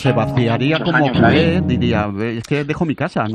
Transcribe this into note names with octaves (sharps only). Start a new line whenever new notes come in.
C#3 D#5 G#5
F2 D3 D#3 F#3 C4 D#4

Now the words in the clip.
Se vaciaría como culé, diría, es que dejo mi casa, ¿no?